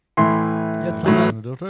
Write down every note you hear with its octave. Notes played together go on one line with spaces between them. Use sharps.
A2 E3 C6
A2 F#3